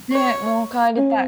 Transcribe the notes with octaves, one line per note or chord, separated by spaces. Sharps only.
C#5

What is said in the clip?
ねもう帰りたい。